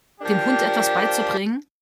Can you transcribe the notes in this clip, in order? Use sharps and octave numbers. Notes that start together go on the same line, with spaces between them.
F3 A#3 D4 G4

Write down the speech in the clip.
dem Hund etwas beizubringen,